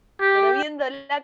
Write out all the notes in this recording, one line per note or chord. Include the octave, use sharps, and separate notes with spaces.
G4